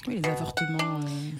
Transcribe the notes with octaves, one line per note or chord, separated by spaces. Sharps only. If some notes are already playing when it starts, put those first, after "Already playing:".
B2
F#5
D4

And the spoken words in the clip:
Oui, les avortements euh,